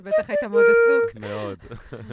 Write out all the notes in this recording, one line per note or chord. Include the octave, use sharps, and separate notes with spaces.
D#5
D5
A#4